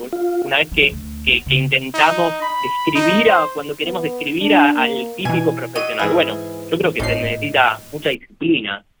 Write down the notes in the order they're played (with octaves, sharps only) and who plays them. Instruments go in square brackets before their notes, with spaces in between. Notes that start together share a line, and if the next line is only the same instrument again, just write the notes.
[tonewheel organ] F4
[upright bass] F3
D2
B3
C#3
[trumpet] D#4
B5
D#4
C5
[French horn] B3
D4
A#3
[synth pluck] B2 E3 [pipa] G#5
[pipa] F#3 D#5 [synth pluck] D#7
[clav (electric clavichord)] G#2 E3 E4 [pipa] G#4
[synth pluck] G#1 A2 C7 [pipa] D#4